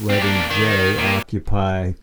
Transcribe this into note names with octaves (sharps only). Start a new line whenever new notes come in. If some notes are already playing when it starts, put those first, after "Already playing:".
G3 C4
A#3 D4
D#3
A#2